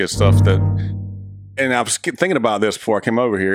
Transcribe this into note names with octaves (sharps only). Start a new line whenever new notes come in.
G1 G2 D#3 A#3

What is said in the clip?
It's stuff that, and I was thinking about this before I came over here.